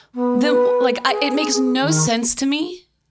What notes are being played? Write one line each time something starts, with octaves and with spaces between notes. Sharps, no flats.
B3
B4
G#4
D#3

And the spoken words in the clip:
Then, like, I, it makes no sense to me,